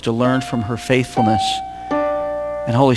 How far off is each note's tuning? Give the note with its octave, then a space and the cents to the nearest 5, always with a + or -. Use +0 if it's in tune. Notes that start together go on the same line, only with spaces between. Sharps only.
F5 +20
G5 -35
D4 +5